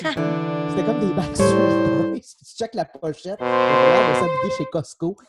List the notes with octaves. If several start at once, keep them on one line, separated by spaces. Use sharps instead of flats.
D3 E3 D4
A2 G3 C5 C#5
B2 C5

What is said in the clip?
tu- C'était comme des Backstreet Boys. tu checkes la pochette, ils ont l'air de s'habiller chez Costco.